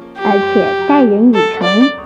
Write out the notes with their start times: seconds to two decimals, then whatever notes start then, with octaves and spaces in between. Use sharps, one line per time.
0.18 G4
1.34 A4
1.63 D5